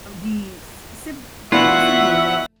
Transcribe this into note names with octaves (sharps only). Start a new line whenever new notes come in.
E3 B3 D4 F4 F#4 E5 F#5